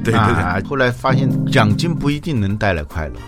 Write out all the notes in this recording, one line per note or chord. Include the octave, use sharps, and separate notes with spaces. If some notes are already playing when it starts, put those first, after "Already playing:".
Already playing: G2 E3 G#3 B3 D4
D2 C3 D#3 G3 C4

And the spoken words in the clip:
对对对。后来发现奖金不一定能带来快乐。